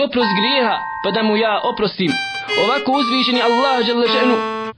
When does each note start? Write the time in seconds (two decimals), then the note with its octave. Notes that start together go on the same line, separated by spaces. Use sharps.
0.20 A5 A#5 C6 G6 A#6
2.07 G5
2.48 G#4
2.93 D6
3.32 A#4
4.05 A3